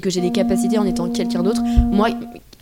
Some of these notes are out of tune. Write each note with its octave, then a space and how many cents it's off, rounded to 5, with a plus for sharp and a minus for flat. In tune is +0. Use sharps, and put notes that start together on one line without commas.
A#3 +25